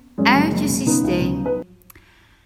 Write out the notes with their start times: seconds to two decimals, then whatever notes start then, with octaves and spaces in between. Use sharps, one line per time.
0.18 F#2 G#3 C#4
0.35 F#1
0.52 F#1
0.69 C#3
0.86 C#3 B3 D#4
1.04 C#2
1.21 C#3
1.46 B4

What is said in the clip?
uit je systeem.